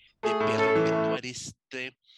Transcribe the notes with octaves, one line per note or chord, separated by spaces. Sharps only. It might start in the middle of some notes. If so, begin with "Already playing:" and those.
A3 G#4
A2
C#4 A4
E3
A3